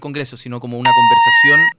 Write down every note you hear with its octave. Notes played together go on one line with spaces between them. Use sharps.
A#5